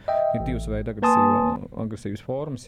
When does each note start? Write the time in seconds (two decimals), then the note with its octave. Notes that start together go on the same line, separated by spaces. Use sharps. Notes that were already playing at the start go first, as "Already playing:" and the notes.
0.08 D#5 E5 G5
0.40 A1
1.02 A#3 B4 G#5 A5 C6 D#6